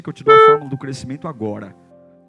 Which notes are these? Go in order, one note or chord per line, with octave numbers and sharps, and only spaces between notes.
A4